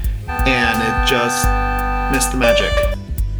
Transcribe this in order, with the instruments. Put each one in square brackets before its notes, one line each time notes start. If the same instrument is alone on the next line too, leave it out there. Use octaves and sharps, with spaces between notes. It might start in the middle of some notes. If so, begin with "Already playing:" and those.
[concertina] B3 G5 A5
[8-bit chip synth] D5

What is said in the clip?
and it just missed the magic.